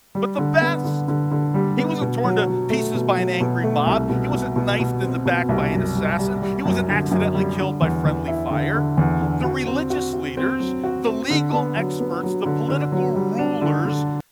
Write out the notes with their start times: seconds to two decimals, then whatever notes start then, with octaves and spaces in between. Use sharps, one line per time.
0.15 G3
0.38 D3
0.61 B3
0.84 D3
1.08 D3
1.31 D3
1.54 G3
1.77 B3
2.01 B2
2.24 F#3
2.47 F#3
2.70 A3
2.94 B2
3.17 F#3
3.40 B2
3.63 A3
3.86 C2
4.09 B2
4.33 B2
4.56 B2
4.80 B2
5.03 C4
5.25 B2
5.49 C2
5.72 F#2
5.95 G3
6.19 G3
6.42 G3
6.65 F#2
6.89 D3
7.11 F#2
7.35 G3
7.59 D3
7.82 E2
8.05 E2
8.28 E4
8.50 D3
8.74 D3
8.97 E2
9.21 D3
9.44 F#4
9.67 C4
9.90 F#4
10.13 F#4
10.37 C4
10.60 F#3
10.84 F#4
11.06 C4
11.30 D3
11.53 B3
11.76 F#3
12.00 B3
12.23 F#3
12.46 D3
12.69 D3
12.92 F#3
13.16 G3
13.39 D4
13.61 D3
13.86 D3